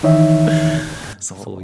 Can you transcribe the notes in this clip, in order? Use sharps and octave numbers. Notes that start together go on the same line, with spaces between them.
D#3 E3 D#4 C#5 E5